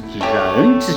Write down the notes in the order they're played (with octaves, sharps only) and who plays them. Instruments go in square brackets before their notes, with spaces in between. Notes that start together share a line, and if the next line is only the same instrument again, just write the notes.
[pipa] A3 G4 [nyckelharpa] A4 C#5
[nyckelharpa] A4